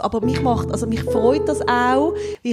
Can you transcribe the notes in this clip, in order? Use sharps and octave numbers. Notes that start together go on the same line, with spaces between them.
E2 C3 E3 A4
B4
A4
G#4 B4
G#4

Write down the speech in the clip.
Aber mich macht, also mich freut das auch, weil